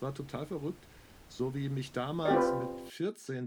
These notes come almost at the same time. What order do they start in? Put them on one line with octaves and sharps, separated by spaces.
D5 G4 C4 F4 B4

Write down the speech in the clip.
war total verrückt, so wie mich damals mit 14